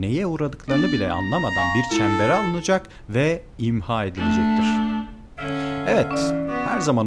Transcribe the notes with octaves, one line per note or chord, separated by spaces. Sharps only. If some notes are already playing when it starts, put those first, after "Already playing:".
B3 D4 D5
A#5
F5 G#5 C#6
G#3 E4 F4 A4
G#6
A3 D4
D3 C#4 E5 F5
E3 C#4 D5
B3 F#4 D6